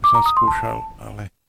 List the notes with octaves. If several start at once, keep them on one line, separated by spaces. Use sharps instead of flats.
D6
A#5
D#6
C6
A5